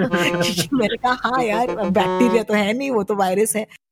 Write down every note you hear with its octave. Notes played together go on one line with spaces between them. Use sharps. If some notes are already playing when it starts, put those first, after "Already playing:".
F3
E3
F3
F3
F3
F#3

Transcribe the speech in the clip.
मैंने कहा हाँ यार बैक्टीरिया तो है नहीं वो तो वायरस है।